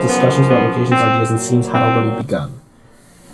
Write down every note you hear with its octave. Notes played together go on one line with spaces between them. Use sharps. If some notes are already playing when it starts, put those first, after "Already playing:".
Already playing: F#2 C#3 F3
B3
B3
C4
A#2 F#3
C4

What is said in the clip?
Discussions about locations, ideas, and scenes had already begun.